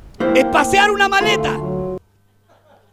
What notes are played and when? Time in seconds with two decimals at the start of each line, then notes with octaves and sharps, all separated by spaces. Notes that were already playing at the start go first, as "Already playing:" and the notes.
0.20 A#3 E4 G4 C5
1.21 D2 A3 F4
1.61 F#3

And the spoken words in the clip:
es pasear una maleta.